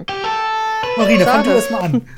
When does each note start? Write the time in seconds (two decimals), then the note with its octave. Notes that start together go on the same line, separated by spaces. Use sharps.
0.09 G4
0.24 A4
0.84 B4
0.99 D5
1.15 C#5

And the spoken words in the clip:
Marina, fang Schade. du erst mal an.